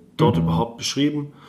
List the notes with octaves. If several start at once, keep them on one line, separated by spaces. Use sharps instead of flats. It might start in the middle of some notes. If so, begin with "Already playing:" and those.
D#3
G#2
E2